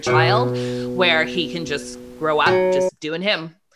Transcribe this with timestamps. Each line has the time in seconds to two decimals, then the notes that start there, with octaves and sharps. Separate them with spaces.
0.06 B2
2.46 F#3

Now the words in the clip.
child where he can just grow up just doing him